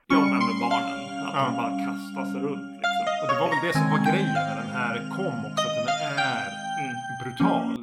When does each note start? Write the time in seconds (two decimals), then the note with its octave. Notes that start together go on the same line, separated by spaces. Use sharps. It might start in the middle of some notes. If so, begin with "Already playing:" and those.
0.10 G3 C#4 C#6 C#7
0.41 C6 C7
0.71 F5 F6
2.84 F5 F6
3.07 D#5 D#6
3.29 C#5 C#6
3.52 A#5 A#6
3.75 D#3 G#3 C4 G#5 G#6
4.06 G5 G6
4.35 F5 F6
5.57 D#5 D#6
5.88 F5 F6
6.17 G5 G6
7.40 F3 A#3 C#4